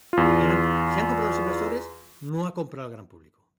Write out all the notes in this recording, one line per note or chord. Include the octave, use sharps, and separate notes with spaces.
E2 F4